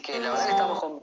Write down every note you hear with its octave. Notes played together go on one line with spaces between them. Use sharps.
A#3
C3
G3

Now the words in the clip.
que la verdad que estamos,